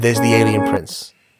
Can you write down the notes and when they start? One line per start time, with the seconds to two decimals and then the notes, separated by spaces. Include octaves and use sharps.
0.13 A#3 C#4 G#4 C#5
0.53 A#3 C#4 G#4 C#5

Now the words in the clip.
there's the alien prince.